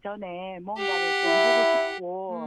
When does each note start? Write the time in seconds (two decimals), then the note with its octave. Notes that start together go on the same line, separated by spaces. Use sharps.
0.78 G4 F#5
1.25 E4